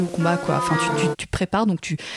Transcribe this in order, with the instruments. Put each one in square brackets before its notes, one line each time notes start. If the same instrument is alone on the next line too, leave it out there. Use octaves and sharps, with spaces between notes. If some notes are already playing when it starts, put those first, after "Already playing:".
Already playing: [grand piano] F3
[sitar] C#4
[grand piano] F3 [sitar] B3
[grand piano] E3 [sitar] A#3
[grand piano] D3 [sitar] A3